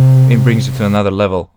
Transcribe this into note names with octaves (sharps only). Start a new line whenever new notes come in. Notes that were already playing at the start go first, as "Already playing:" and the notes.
Already playing: C3